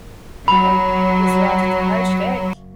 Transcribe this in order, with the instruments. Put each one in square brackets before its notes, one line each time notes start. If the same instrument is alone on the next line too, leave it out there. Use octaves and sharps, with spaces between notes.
[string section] F#3 [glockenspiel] B5